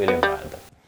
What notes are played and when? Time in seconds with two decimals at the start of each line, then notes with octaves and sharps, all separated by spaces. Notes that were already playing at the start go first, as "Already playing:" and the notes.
0.08 B3
0.23 G3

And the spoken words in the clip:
elevada.